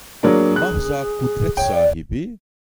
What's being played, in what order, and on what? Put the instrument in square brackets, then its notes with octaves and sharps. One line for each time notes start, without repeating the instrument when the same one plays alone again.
[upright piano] F#3 A#3 D4 [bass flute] G#4
[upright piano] F#6
[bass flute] C#5 [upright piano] G5
[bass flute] D5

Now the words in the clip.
mahza kudret sahibi,